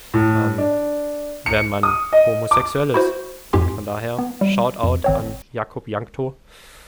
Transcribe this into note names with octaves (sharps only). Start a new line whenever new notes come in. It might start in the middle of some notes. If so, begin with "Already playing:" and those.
A2
D4
C#7
D#6
D#5
D6
E4 F#4 C5
F2 G#2 G4 G#5 C6
B3
G3
F2
G#1 C4 C#5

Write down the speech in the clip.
ähm, wenn man homosexuell ist. Und von daher Shoutout an Jakob Jankto,